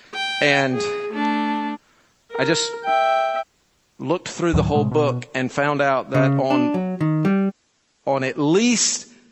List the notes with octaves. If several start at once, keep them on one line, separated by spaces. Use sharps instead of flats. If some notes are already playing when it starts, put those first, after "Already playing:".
G5
G#4
A3 D4
A#4
E5 G5
D2 A2 D#3 F#3
A2 C3 G#3
B2
C#3
D4
F#3
D#3
G3